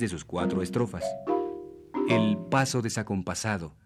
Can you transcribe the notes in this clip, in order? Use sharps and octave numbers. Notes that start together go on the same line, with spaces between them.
F#3 G3 C4 F4 A#4
C#5 E5 F5
D#4 F4 G4 A#4 F5 B5
C4 D4 D#4 F4 G4
E3 F3 C#5 E5 A#5 C6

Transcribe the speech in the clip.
de sus cuatro estrofas. El paso desacompasado